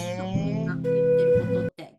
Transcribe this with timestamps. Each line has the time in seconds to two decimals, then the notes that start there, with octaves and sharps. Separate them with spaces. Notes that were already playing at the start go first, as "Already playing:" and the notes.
Already playing: A2 G#3
0.34 C3 E3 G#3 C4
0.84 B4
1.35 A2 F3 G#3 C4